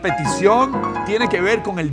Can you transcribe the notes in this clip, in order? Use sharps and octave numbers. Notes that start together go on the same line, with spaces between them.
F5 G#5
G#2 D#3 F#3 C#4 G#5 B5
B5
C#6
G#1 G#2 F3 A#3 B5
C#6
G#5 B5
F#2 C#3 F#3 B3 D#4 G#5 B5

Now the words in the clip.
petición tiene que ver con el